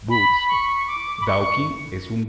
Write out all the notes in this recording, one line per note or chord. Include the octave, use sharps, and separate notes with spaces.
B5
C#6
D6
B5
C#6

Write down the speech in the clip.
Books, Dawkins es un